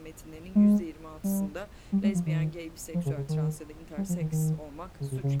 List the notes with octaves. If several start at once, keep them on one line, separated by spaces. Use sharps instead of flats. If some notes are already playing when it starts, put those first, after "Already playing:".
G#3
G3
G3
G#3
F3
D#3
F3
C#3
C#3
D#3
G3
F3
D#3
D#3
C#3
C3
C#3